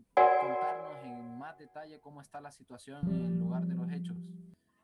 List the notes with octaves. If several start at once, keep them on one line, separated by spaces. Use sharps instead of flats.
F#4 A#4 D5 F#5 G#5
F3 G3